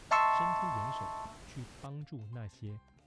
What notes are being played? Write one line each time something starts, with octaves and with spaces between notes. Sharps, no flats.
D#5 E5 A5 C6 C#6 E6